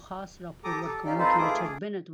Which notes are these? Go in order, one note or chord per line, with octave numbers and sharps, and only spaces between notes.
G4 A4 A#5 D6 D#6
A4
C#4 D#4 F4 G4 D5
C4 D#4 F4 A4 B4 C5
A3 F4 G#4 D6 D#6
G#4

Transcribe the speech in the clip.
خاص راپور ورکونکي ریچارډ بنت